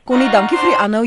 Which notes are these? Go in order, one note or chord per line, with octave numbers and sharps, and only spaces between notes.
G3 D#4 F4 F#4 A#5
D4 D#4 C5 C6